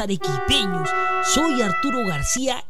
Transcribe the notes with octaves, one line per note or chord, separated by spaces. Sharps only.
F#4 G4
E5